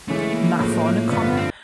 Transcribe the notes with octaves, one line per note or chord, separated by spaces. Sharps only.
C#3 E3 G#3 A3 C#4 E4
A#3
A2 F3 G#3
G2 D3 F3 B3
C4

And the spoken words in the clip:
nach vorne komme